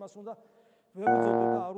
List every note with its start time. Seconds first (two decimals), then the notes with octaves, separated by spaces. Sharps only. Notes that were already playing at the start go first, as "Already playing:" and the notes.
1.07 A#2 F#5